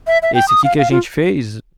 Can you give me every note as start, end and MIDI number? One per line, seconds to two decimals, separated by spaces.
0.07 0.18 76
0.23 0.31 76
0.35 0.48 79
0.48 0.61 87
0.64 0.73 77
0.78 0.89 77
0.91 0.99 65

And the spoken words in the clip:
esse aqui que a gente fez